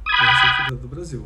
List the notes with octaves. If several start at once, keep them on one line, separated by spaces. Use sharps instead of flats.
G5 B5 D#6 F#6 G#6